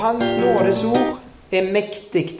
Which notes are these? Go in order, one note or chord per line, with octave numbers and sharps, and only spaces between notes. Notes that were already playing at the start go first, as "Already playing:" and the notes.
A#2 F4 G4
F#3
A#2
A3
D#4 F4 G4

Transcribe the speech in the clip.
Hans nådes ord er mektig